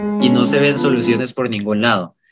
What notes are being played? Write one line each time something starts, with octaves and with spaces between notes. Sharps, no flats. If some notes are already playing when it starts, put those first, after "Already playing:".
Already playing: G#3
D3 C#4
D3 C4
F3 B3
G#3 B3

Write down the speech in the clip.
y no se ven soluciones por ningún lado.